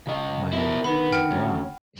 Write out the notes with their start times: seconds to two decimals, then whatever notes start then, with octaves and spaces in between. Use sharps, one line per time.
0.07 C#3 D#5
0.53 B2 E4 A#4
0.84 D3 D#3 B3 B5
1.12 F#5 G5 F6
1.31 D2 C#4